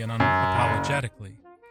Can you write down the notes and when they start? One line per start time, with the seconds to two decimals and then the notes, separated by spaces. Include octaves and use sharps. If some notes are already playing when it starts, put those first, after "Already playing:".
0.20 F#2
0.55 F#1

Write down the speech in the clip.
and unapologetically.